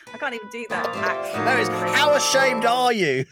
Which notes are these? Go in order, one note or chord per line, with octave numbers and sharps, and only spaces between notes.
B4
A#2 F3 A#3 B4 F5 G5 D#6
D3 C4 F4 G4 D5 E5
A2 F3 F#3 A#3 D#4 F5 F#5 D#6
C4 A4 D5
E3 G4 C5 C#5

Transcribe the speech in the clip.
I can't even do that accent. No, it's how ashamed are you?